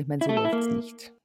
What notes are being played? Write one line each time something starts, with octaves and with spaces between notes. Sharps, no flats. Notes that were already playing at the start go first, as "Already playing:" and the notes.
E4
A3
A4
E4
A#3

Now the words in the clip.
Ich meine, so läuft's nicht.